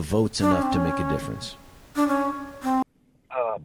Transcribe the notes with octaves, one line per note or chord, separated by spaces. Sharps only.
D4
C#4
C4
C#4
D4
C#4
C4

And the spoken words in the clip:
votes enough to make a difference? Oh